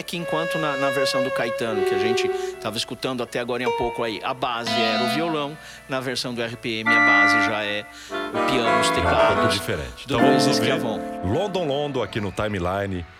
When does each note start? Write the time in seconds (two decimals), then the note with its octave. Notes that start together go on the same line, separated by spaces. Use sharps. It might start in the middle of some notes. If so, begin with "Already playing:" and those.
0.22 C#5
1.70 F#4 G4
3.66 A#4
4.67 A3 B3 F5
6.86 D4 F5 D6 B6
8.11 G2 A3 F4
8.34 A#2 G3 D#4
8.64 F#2 E3 A3 C#5 F5
9.04 C#3 A3 D4 F#4 F5
9.16 G#2 D#3 D4 E4 A#4 E5
9.35 G#3 A3 B3
10.18 A3 C4 D4 F5 A6